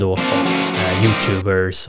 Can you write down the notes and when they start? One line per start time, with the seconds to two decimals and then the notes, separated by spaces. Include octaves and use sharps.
0.17 F3 A#3 C4 D4
0.32 C#4
0.45 F3 A3 C#4 F#4
0.74 F#2 D3 F3 A3
1.03 D#3 G3 C4